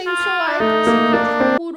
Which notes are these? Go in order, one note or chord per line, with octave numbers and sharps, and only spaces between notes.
F4
D4
A3 D#4
A#3
A#3 D4
C4